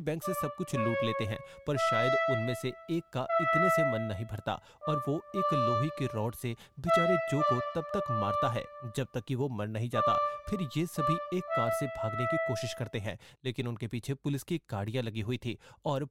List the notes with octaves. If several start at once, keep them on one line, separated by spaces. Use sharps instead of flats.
D5
C#5
E5
E5
D5
D5
E5
D5
D5
D5
D5
E5
E5